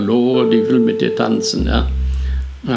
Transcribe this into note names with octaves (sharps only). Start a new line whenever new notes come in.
A4
C2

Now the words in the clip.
Lore, die will mit dir tanzen. Ja. Dann